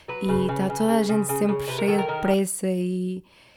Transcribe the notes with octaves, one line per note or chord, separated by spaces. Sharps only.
F#3 B4
C#3
C#3
C#3
C#3
C#3
C#3
C#3
C3 B4
A#4
D#3 A4
A#4
D#3